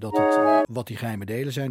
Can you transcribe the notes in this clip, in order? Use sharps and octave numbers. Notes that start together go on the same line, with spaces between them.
D#4 G#4 C#5 F#5 A#5
E5 G#5